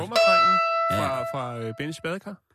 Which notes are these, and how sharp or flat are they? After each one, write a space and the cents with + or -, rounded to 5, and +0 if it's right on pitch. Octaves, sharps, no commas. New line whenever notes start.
E5 +15